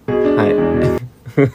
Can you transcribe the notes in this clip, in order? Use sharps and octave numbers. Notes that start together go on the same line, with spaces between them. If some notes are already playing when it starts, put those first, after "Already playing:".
B2 G#4
D4
G#3
E2
B2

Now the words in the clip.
はい。